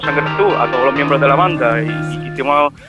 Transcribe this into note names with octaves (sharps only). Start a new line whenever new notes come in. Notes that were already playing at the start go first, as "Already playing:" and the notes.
D#3 A4 C5
G4 A#4
D#3
G4 A#4
F4
A#4 D5
D#3 C5 D#5
D4
D#3
F4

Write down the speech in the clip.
Sangre Azul, a todos los miembros de la banda, y, quisimos